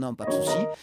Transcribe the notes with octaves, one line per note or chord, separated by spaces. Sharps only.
D#5
F#2 D#3 F#3 A#3 C#5
A#4 D#5